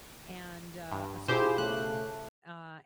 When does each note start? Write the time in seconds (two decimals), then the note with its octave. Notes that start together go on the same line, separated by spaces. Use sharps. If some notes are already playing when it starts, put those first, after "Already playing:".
0.92 G2
1.28 B2 E4 F4 G4 G#4 C5
1.58 C#3 A3 F#6